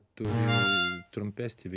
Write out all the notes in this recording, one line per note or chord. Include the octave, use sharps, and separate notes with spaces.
G#2
A#2
F5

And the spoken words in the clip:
turi trumpesnį